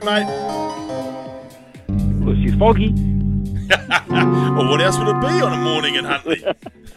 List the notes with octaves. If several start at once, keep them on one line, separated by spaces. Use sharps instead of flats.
G#3
G5
C#3
D#4
B5
C3
F#1 G2
C#3 F#3 B3 F4 A4